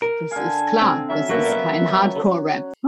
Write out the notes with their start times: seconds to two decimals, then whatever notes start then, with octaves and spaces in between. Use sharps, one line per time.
0.02 A#4
0.31 D3 F5 G#5
0.82 C4
1.10 F#3 C#4 E5
1.29 F#3 A#3 B3 F#5